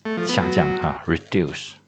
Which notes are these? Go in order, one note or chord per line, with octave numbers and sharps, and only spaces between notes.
A3
F3
B3
F#3